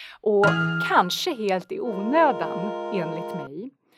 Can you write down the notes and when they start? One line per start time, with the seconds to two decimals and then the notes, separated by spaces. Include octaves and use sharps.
0.44 E3 G#4 F6
1.83 G#3 F4 A#4